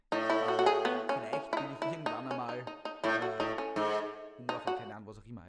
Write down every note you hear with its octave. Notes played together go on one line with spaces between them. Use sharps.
A2 D#4
E4
F#4
F#4
G#4
B3
C#4
C#4
E4
D#4
E4
D#4
C#4
D#4
D#4
D#4
A2 E4
F#4
A2 D#4
C#4
G#2
D#4
F#4